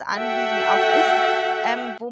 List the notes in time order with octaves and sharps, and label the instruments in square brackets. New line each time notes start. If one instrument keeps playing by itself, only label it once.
[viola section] F#4 A4 E5 F#5 G5